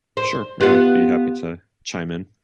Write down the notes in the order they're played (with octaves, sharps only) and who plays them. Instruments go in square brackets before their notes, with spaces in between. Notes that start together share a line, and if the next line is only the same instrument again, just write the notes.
[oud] C5
[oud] B3 F4 [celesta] G4